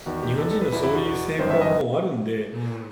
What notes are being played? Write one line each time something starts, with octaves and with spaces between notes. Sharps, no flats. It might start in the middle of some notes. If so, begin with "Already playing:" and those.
E2 D#3 F#4
G4
A4
A4
B4
E2 B2 E4
E4
F#4
G1 F#2 D#3 C5
E5
D#5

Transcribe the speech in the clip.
日本人のそういう成功はもうあるんで、うん。